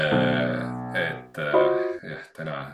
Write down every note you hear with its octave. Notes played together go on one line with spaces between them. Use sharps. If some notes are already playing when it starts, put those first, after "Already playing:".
B1
F4 F#4 C5 D#5 B5